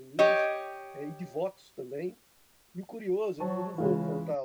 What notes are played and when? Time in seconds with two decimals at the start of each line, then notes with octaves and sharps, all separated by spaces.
0.19 G4 C#5 D#5
3.40 F#3 C5 A5 C#6
3.78 C#3 E3 G#3 F4